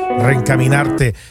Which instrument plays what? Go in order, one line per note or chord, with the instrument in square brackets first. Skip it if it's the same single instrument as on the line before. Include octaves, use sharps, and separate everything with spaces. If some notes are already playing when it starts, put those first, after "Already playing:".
Already playing: [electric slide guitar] F#4
[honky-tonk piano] B3
G#2
E3
C#2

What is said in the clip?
reencaminarte.